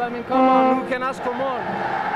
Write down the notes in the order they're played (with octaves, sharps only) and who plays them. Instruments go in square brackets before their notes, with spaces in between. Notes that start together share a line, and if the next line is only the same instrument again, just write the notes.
[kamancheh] C4